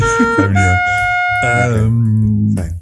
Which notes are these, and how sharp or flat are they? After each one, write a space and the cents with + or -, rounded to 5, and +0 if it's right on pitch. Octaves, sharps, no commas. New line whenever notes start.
A#4 -20
F5 +45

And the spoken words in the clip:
Ga niet hoor. Ehm, fijn.